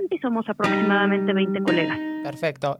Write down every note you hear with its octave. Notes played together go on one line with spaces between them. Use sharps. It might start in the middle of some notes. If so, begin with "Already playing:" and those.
G3 D#4
D#4